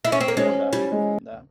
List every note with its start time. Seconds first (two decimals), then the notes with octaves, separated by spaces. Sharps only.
0.05 E4
0.12 C#4
0.21 C4
0.28 A#3
0.37 G#3 C#4
0.73 G3 E4
0.92 G#3